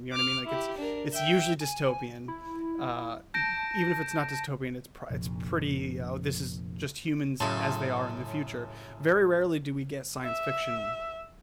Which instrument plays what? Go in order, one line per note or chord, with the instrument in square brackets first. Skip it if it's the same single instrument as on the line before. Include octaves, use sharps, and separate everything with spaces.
[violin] D6 F6
E4 G4
D4 A#4
E5 G5
[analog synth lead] G#5
E4
[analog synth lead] A5 [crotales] G6 A#6 D7
[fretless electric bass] F1 A#1
[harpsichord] F#2 C#3 [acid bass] A2 [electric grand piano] A5 C6 A6
[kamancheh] E5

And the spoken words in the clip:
You know what I mean? Like it's it's usually dystopian. Uh, even if it's not dystopian, it's pr- it's pretty. Uh, this is just humans as they are in the future. Very rarely do we get science fiction